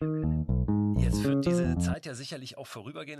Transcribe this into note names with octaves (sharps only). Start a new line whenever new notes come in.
D#3
D#2
B1
G#2
A#1
G#2
C#3
F3
E2
F2